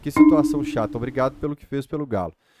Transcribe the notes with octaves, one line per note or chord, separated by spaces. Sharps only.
D4 D#4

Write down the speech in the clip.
Que situação chata. Obrigado pelo que fez pelo Galo.